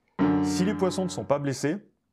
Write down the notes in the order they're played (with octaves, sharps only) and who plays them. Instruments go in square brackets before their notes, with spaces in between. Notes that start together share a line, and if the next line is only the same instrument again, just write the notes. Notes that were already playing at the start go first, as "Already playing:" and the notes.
[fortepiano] F#2 D3